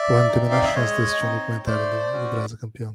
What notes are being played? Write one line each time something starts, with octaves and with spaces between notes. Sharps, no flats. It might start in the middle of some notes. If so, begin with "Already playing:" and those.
Already playing: D5 E5
C4 D#4
F5
E5
G#3 C#5 D#5
C4 D#4
A3 C5 D5
C#4 F#4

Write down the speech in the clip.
Porra, não tem a menor chance de eu assistir um documentário do, do Brasa campeão,